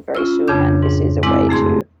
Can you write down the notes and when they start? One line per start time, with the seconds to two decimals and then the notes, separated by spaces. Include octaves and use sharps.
0.15 C#4 F4 E6
0.48 F2 C#3 D4 G6
0.82 G#2
1.23 G#3 C4 E4 D6
1.49 F#2 A3 G#4 C6